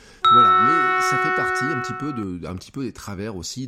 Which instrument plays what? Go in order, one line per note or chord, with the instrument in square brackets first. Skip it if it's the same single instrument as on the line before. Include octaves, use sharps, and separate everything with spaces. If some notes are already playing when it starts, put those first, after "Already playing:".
[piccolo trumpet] F#4 [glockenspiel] E6